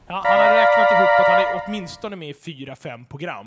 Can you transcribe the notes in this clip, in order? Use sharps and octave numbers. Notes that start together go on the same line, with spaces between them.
D5 F5 A#5 B5